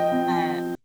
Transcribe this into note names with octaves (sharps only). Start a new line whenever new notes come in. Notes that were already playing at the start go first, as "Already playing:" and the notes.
Already playing: F3 D#5 G5
C4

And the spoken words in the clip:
um,